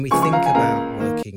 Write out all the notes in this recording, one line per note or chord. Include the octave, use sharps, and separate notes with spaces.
C#2 C#3 F3 G#5 C#6
C#6
F5 A#5
G#5
C#2 C#3 A#3 F5 A#5
D#3 A#3